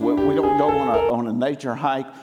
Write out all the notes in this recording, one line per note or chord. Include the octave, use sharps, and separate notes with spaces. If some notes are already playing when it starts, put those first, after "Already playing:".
Already playing: D4 E4
G4
G#4
A4
A#4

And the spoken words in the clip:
We don't go on a, on a nature hike.